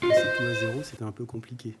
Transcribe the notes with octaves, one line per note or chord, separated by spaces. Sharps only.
F4
D#5
C5